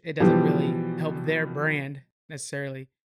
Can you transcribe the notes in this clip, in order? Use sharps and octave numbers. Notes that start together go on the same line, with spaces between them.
B2 E3 F3 G3 G4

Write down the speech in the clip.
It doesn't really help their brand necessarily.